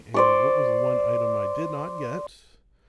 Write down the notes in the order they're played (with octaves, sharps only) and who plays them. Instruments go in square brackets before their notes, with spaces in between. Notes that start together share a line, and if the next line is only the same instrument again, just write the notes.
[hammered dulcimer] C5 D5 C#6